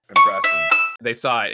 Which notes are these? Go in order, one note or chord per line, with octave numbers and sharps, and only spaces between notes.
C#6
E5
E6